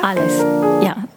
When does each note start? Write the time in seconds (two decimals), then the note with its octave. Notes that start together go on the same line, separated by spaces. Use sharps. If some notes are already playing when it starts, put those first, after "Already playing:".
0.16 D3 F3 A#3 D4 C5
0.39 A#4
0.63 G#4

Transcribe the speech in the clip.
Alles. Ja,